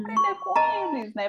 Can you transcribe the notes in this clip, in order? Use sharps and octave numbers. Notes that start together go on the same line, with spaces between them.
C#6
D#5 A5 A#5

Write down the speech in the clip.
aprender com eles, né?